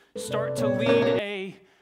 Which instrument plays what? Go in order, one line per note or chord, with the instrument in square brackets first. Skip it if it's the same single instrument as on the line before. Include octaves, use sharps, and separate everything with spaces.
[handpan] G#3 A4 B4
C3 D5
A#2 B3 C#5
[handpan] C#3 B3 C#4 [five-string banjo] A#4 C#5
[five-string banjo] F#4